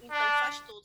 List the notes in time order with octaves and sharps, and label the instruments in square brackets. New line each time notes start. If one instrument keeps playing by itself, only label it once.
[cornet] D4